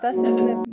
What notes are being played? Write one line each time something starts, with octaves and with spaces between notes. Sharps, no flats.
G#2 F#3 A#3 F#4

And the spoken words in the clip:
Das ist also, eine,